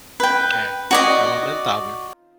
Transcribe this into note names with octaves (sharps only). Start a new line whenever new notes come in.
B4 G5
F#4 D5 D#5